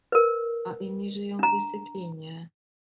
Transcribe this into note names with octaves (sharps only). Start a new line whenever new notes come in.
A#4 B4
D4 A#5